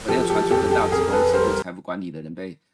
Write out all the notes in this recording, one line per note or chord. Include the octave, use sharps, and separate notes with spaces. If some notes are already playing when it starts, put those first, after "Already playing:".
F3 G4 A4
G4 A4
F2 G4 A4
G4 A4
F2 G#4 A#4
A4 B4
G3 A#4 C5